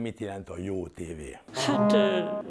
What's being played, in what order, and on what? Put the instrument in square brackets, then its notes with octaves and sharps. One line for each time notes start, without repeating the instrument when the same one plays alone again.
[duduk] C3
C#3
B2
G#3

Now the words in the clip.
mit jelent a jó tévé. Hát